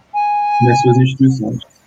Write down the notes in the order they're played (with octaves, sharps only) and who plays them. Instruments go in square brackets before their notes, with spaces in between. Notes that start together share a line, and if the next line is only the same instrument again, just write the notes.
[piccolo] G#5